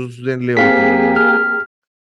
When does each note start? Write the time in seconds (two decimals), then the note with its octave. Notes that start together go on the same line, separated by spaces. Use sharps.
0.57 A#3 C4 G4 G#4 F5 B6
1.16 F6